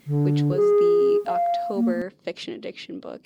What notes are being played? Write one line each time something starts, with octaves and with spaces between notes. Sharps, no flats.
D3
G#4
F5
A#3